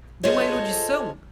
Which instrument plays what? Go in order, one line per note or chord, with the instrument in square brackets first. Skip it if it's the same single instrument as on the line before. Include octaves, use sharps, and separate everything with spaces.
[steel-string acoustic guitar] F4 G#4 A4 C5 C#5 D#5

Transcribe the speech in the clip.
de uma erudição